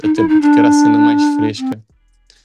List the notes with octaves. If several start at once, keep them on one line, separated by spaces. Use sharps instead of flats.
D#4
E4
D#4
D4
C4